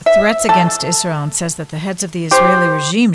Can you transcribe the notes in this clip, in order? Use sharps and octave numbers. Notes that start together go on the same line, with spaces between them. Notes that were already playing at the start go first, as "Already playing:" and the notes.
E5
A4
G4 C5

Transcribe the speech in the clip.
threats against Israel and says that the heads of the Israeli regime